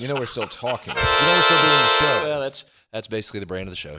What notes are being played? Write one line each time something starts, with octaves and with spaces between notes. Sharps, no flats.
F4 A4 A#4 C5 D5 E5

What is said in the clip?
You know we're still talking. You know we're still doing the show. Well, that's that's basically the brand of the show.